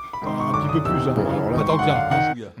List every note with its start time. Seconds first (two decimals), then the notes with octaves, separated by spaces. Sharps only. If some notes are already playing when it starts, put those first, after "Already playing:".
Already playing: D6
0.13 B5
0.22 G#2 D#3 C6
0.40 C#6
0.54 F#2 D3 D6
0.69 D#6
0.85 E2 C3 D#3 E6
1.17 F#2 C#3 E3
1.48 G#2 D#3
1.58 C#6
1.69 C6
1.79 F#2 D3 F#5
1.96 F5
2.11 D#3 F#5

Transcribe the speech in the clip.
Enfin un petit peu plus, hein, Bon, hein, alors là- pas tant que ça. Hein. Chouïa.